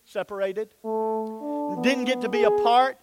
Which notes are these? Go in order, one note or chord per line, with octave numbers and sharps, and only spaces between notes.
A3
D4
B3
G#4